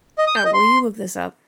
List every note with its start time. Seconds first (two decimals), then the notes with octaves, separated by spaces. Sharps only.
0.18 D#5
0.27 D#6
0.36 G6
0.45 D#5
0.54 C6